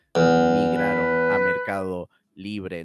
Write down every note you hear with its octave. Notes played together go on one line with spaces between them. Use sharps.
E2
B4